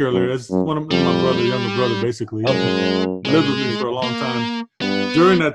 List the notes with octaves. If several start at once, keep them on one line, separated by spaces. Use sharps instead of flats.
F#2
F#2
F2 G3
F#2 G#3
G#3
A#3
G2 B3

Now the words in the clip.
earlier. It's one of my brother, younger brother, basically. Love him, man. Love lived him. with me for a long time. Yeah. During that